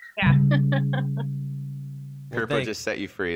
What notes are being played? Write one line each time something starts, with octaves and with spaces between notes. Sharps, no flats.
C#3 G3